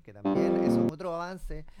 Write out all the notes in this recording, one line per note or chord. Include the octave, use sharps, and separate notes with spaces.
G2
F2 G3
A#2